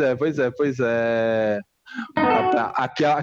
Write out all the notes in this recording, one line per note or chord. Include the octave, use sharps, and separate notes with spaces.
D#4
B3
A4
F#4